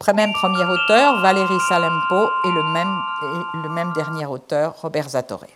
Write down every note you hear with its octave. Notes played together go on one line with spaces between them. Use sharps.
A5
D7 F7
D6
F6
F7
F6 E7 G7
C6
F6
C6
F6 D7 F7
C6
F6
C6
A5 D7 F7
A5
D6
F6
A5
A5
D6
F6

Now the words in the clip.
premier auteur, Valérie Salempo, et le même, et le même dernier auteur, Robert Zatorre.